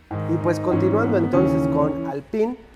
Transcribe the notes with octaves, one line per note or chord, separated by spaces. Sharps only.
G#2 D#3
D#4
D#4
G#2 E3 C#4
B3
B3
D#2 C#3 E3 C#4
E3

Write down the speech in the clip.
Y pues continuando entonces con Alpine,